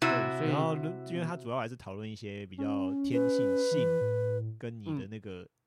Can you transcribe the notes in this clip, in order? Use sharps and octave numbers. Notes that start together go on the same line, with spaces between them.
C3 E4 F#4
C#4
C#4 B4
E3
A2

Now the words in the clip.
对，所以然后因为它主要还是讨论一些比较天性性跟你的那个、嗯、